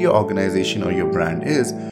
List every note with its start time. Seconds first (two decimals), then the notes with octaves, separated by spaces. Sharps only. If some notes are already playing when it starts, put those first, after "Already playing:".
Already playing: A2 A4
0.28 A2 E3 G3
0.78 G4
1.28 A2 E3 G3 F#4